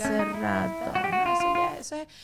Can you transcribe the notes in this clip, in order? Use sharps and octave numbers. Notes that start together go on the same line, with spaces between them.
C#4
D#4
E4
F#4
G4
F#4
F4
F4
F4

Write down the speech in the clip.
Hace rato. No, eso ya, eso es,